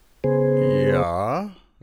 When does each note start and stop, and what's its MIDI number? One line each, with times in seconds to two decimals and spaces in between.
0.24 1.03 49
0.24 1.03 59
0.24 1.03 68
0.24 1.03 72